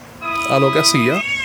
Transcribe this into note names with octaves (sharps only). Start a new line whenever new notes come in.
E4 D#6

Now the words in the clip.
a lo que hacía,